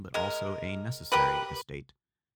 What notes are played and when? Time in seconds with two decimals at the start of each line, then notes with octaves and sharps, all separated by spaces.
0.14 G#3 A#4
1.12 G4 A#4 B4